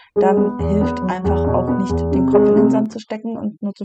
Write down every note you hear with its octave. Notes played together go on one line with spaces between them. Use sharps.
G#3
B3
E2
B3
F#3
E2
B2
B3
E2
C3
G#3
C3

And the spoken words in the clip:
dann hilft einfach auch nicht den Kopf in den Sand zu stecken und nur zu